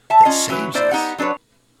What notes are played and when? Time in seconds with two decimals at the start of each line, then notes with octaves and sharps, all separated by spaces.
0.10 E5 A5
0.25 C#4 F4 D#5
0.49 E3 F#3 C#4 B4
0.74 A#3 D4 E4 C5 D5
0.91 B3 D#4 G4 F#5
1.18 F#3 D4 A4 B4 C#5